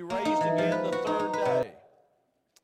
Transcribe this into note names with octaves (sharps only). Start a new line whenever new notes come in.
A#3
D#4
E3
F3
B4
F#4
D#4
D#4
B4
C3